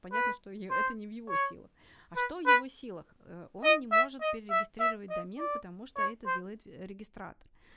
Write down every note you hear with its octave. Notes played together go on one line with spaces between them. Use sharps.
B4
C5
C#5
B4
B4
D#5
E5
D#5
E5
E5
D#5
D5
C#5
C5